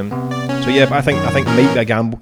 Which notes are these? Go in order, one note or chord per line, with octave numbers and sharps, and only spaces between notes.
C3 B3
D5
C#4
F#2 D#3 C#5
B2 E3 C#4 A#4